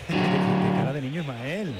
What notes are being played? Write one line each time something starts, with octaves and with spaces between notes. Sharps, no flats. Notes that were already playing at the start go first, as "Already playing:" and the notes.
D3 F#3